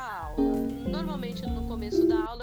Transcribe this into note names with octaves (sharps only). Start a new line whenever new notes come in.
A5 G#6
A#3 C#4 G#4 A#4 D#5 G5
F3 G3 C5
C#2 A#3 F#5
E4 F4 G4